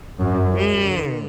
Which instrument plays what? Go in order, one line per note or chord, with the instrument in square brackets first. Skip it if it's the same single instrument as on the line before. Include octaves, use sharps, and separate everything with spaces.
[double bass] F#2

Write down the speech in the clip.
Mm.